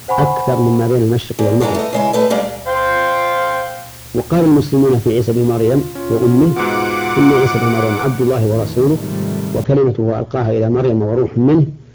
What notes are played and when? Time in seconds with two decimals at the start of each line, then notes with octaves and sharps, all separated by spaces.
0.08 C5 F#5 G#5 B5 C#6
1.39 E2
1.60 F2 D3 E3 G#3 A#5
1.75 A3 D#5
1.93 C#3 G#3 E4
2.13 A3 B4 D#5
2.30 G3 G#3 A#3 D4
2.67 C5 F5 G5
5.42 F4
5.95 C#4 F4
6.56 G#2 B2 F#5 D6
8.44 A1 F2 A2 D#3 E3
8.96 F2 G#2 C3 D#3 G3 A3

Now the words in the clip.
أكثر مما بين المشرق والمغرب. وقال المسلمون في عيسى بن مريم وأمه إن عيسى بن مريم عبد الله ورسوله وكلمته ألقاها إلى مريم وروح منه